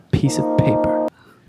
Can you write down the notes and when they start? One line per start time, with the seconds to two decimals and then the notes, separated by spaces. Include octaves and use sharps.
0.22 F3 A#3 D#4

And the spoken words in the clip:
piece of paper.